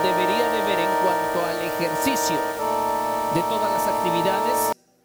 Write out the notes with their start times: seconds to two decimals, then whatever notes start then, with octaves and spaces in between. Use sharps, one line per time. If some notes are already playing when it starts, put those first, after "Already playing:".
Already playing: A2 A3 D#4 A#4 D5
2.58 A#2 A3 D#4 A4 D5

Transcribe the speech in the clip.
debería de ver en cuanto al ejercicio de todas las actividades